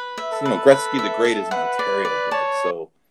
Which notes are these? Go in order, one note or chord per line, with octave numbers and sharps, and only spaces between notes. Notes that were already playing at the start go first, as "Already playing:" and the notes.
Already playing: B4
E5
A4
B4
A4 B4
E5
E5
B4 F#5
D5
D5
C#5 A5